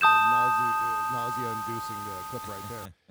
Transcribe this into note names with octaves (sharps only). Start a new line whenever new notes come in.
A5 D#6 G6 E7